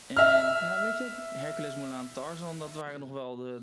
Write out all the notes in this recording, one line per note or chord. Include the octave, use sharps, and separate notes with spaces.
E5 F6